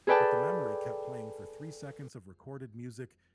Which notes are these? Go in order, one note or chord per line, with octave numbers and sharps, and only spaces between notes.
G#4 A4 B4 D5 G5 A5